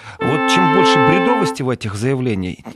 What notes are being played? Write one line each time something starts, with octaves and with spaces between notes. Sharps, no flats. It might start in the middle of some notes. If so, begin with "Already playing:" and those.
C4 A4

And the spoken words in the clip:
Вот чем больше бредовости в этих заявлениях,